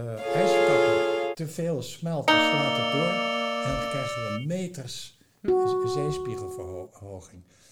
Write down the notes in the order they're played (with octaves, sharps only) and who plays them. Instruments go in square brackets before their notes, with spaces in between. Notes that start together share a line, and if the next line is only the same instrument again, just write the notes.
[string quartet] F4 G#4 A4 C#5 F5
[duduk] A#3 [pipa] D#4 [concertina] D5 E6 [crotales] C#7 F7 G7
[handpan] F#4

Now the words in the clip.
uh, ijskappen te veel smelten, slaat het door en dan krijgen we meters zeespiegelverhoging.